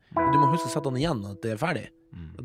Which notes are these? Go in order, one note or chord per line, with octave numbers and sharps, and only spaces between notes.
E4 B4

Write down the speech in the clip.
Mm. Men du må huske å sette han igjen, at det er ferdig. Mm. Og